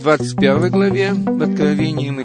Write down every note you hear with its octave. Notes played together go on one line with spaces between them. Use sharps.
B2
G3
B2
G3
B2
G3
B3
G3
G3
C3
C3